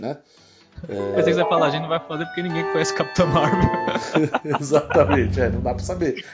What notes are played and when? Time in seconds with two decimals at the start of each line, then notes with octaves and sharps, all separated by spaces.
0.99 F#4
1.14 A#4 D#5
1.39 A4 E5 G#5 A5 B5
1.55 C#4 D5 F#5 B5 D6
2.11 F#5
2.50 D#4 G4 A5
3.19 A#2 D4 F#4 A4 C5 E5
4.84 F#1 C#2